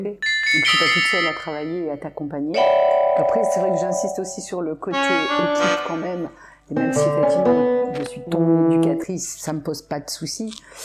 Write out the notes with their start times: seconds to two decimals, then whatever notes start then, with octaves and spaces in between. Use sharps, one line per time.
0.22 A6 C7
0.43 A6 C#7
0.65 D#6 E6 B6 D7 G7
0.87 C7
2.54 C#5 D5 E5 F#5 G5 B5
4.93 C#4 C#5
5.29 D4
5.59 F3 B3
6.76 C4
6.96 D3
7.23 C#4
7.45 B3
8.28 E3